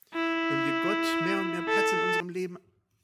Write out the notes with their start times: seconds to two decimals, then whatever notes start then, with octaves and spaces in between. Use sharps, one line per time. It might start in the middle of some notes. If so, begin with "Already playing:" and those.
0.14 E4
1.68 A4